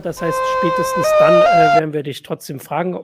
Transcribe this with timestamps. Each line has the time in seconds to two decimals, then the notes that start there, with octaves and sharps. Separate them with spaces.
0.22 C5
1.04 D#5
1.45 F5